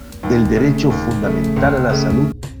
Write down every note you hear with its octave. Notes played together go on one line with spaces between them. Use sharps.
D#2
C#3 A3
D#2
C#3 A3
C#2
C#3 A3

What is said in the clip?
del derecho fundamental a la salud